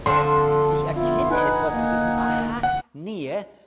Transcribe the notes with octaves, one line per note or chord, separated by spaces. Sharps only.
D3 F3 C4 A4 C6
B3 E4 F4
D#4 B4 F#5 G#5
A#3
F#5